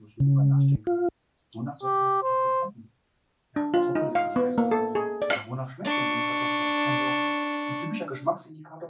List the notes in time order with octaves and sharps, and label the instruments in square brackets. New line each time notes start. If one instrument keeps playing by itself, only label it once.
[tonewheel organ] C#3
F4
[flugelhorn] G4
C5
[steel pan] D4
F4
D#4
F5
B3
A#3
A4
G#4
D5
[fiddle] D4 C#6